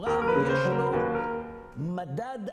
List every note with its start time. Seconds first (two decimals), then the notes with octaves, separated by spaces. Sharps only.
0.06 D#2 A#4
0.22 A#4
0.28 B4
0.36 C#3
0.49 C5
0.65 F#3
0.72 A#4
0.93 D#2 B4
1.15 A#4